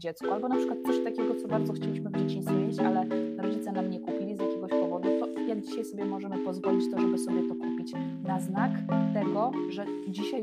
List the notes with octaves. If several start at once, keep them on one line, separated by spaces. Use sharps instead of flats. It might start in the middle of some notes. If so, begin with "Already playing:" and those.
C4 F4 G#4 B4
C4 F4 G#4 B4
C4 F4 G#4 B4
C4 F4 G#4 B4
D#3 G3 B3 D#4 G4
D#3 G3 B3 D#4 G4
D#3 G3 B3 D#4 G4
D#3 G3 B3 D#4 G4
A#3 D#4 G#4 C#5
A#3 D#4 G#4 C#5
A#3 D#4 G#4 C#5
A#3 D#4 G#4 C#5
C4 E4 A4 D5
C4 E4 A4 D5
C4 E4 A4 D5
C4 E4 A4 D5
C4 D#4 G#4
C4 D#4 G#4
C4 D#4 G#4
C4 D#4 G#4
B3 E4 G4
B3 E4 G4
B3 E4 G4
B3 E4 G4
E3 G#3 C4
E3 G#3 C4
E3 G#3 C4
E3 G#3 C4
D4 F4 G#4
D4 F4 G#4
D4 F4 G#4
D4 F4 G#4